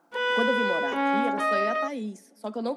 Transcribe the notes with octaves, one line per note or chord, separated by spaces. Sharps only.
B4
C#4
D#5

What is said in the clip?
quando eu vim morar aqui, era só eu e a Thaís, só que eu não